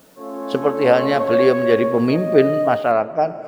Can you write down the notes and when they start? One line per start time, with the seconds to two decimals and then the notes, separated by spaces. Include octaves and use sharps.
0.18 A3 C#4 F4 A4 C#5
1.19 C#5
2.09 D#5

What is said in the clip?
Seperti halnya beliau menjadi pemimpin masyarakat,